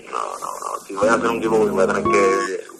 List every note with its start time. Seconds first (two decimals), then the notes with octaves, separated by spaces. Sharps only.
1.03 D#2 G3 B3 C4
1.44 D#2 D#3 G#3
2.05 F4 C#6